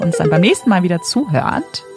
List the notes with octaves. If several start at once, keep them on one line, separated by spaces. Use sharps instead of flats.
C5
A#4
G#4
C5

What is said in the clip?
uns dann beim nächsten Mal wieder zuhört.